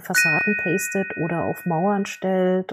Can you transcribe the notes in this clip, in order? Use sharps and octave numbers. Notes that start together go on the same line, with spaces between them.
F#6 A#6 D#7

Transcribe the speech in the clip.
Fassaden pastet oder auf Mauern stellt